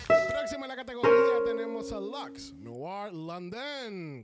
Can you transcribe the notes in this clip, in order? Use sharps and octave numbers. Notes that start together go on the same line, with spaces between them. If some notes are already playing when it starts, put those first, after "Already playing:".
E5
C#4 A#4 C5